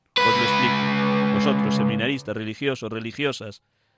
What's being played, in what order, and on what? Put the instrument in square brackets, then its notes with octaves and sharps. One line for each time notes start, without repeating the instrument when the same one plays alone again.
[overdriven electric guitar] C#2 B4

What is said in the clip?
Os lo explico. Vosotros, seminaristas, religiosos, religiosas,